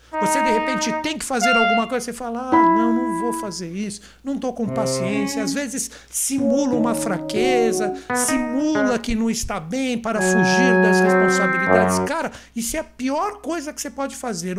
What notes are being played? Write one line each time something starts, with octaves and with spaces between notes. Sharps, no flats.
D#4
F5
E4 B5
C3
C#4
C#4
D#4
F#4
B3
D#4
G#3
F#3 G#5
C4
F#2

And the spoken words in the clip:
Você de repente tem que fazer alguma coisa, você fala: ah, não, não vou fazer isso, não estou com paciência. Às vezes simula uma fraqueza, simula que não está bem para fugir das responsabilidades. Cara, isso é a pior coisa que você pode fazer.